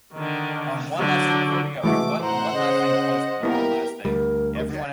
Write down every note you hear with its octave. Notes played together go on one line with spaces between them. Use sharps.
D3 D#3
D3 F#3
E3 G#3 A3 F#4 D6
A2 C5 F#5 A#5
C#3 D#5
A#3 B3 E4 G4 A#4
D2 G3 A#4